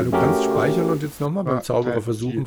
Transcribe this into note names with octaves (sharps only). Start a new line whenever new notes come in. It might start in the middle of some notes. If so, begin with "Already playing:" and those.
A3 C#4 F#4 G4 A#4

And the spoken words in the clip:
Aber du kannst speichern und jetzt nochmal beim Ja, Zauberer versuchen.